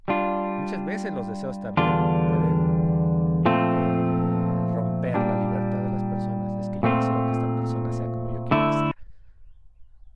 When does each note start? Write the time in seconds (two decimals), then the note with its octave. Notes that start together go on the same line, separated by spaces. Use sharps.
0.08 G3 D4 F4
1.77 E2 D3 G3 D4 F4
3.46 A#2 F3 A3 C4 F4
5.14 A#2 G3 D4
6.83 A#2 A3 C4 F4
8.51 D3 A3 E4